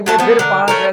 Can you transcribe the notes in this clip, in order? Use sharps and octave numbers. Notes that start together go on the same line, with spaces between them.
F#3 A3 A5
F3 B3
D3 A#4
A3 C#4 A#4